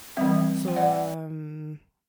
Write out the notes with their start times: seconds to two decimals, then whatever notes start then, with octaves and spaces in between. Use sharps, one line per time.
0.17 E3 G3 C4 E5 G5
0.68 G5
0.76 D5 F#5